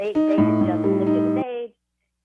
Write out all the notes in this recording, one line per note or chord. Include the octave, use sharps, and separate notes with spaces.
D#4
A2
A2
G3
D#4